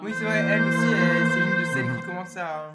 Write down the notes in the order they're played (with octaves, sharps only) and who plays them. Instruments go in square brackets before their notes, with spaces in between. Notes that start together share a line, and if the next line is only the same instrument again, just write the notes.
[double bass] E3 A#3 [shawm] C5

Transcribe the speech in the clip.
Oui, c'est vrai, elle aussi, c'est une de celles Mhm. qui commence à.